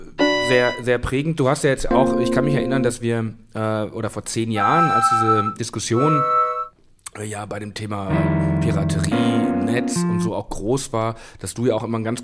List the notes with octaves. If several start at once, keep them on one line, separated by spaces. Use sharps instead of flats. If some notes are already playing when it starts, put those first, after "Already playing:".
D4 F#4 B5
A#3 C4 F4 C5
G5 E6
B4 D#5 C#6 E6
F2 D#3 G3 E4
A#3 B3 C#4 F4
F3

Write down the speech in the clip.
sehr, sehr prägend. Du hast ja jetzt auch, ich kann mich erinnern, dass wir, äh, oder vor zehn Jahren, als diese Diskussion äh, ja bei dem Thema Piraterie im Netz und so auch groß war, dass du ja auch immer ein ganz